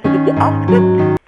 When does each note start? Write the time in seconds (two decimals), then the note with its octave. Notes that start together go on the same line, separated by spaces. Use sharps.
0.04 D#3 C#4
0.36 G#2
0.68 F#3
0.99 D#3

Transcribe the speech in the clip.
so 'n bietjie afskit